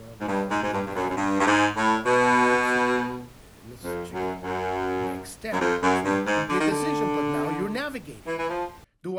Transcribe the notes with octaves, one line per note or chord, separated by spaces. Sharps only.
G#2
G2
G#2
G#2
G2
G2
F#2
F#2
G2
G2
G#2
A2
B2
F2
F#2
F#2
F#2
F2
F#2
G2
G#2
D3
D#3
D3
E3
E3
F3